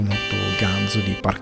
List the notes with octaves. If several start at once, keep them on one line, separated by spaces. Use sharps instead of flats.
G4 D5